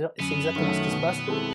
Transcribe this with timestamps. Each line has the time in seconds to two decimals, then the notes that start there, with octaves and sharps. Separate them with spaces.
0.19 F#2 B3
0.56 D#3 F#3 A3 C#4
0.91 B2
1.27 G#3 C4 E4 A4